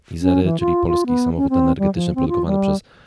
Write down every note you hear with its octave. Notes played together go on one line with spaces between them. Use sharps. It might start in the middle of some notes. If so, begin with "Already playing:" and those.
C#4
E3
F4
F4
B3
C#4
C4
G3
F3
C4
F4
G3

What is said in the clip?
Izery, czyli polski samochód energetyczny produkowany przez